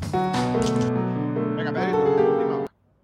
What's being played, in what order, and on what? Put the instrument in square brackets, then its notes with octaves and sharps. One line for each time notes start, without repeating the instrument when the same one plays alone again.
[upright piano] F#3 F#4
B2
A3
B2
F#3
D3
A3
D3
F#3 F#4
C#3 A4
G#4
A#3 G4
C#3